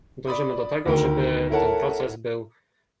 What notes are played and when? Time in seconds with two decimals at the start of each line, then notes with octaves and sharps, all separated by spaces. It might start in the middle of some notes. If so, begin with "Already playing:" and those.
0.27 D5 B5 D#6
0.86 D2 D#3 A#4 G5
1.50 E4 A4 A#4 C#5 F#5 A5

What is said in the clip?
dążymy do tego, żeby ten proces był.